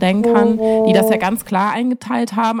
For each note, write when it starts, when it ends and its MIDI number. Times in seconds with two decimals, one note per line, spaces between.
0.22 0.50 58
0.59 1.17 57